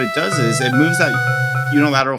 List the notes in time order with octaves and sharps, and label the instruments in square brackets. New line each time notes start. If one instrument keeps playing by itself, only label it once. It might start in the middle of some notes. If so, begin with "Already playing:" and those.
Already playing: [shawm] E5
[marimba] B2 D3
[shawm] G5
[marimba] C3 [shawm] F#5
[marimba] B2
C3
[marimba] C3 [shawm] F#5
[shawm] F#5
F#5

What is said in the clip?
it does is it moves that unilateral